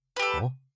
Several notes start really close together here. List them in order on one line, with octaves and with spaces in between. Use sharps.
B4 G4 A4